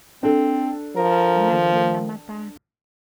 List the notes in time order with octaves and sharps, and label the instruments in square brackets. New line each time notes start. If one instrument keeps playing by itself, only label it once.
[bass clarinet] C4 [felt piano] D4 A4
[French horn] F3 [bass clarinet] A#4
[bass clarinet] D#3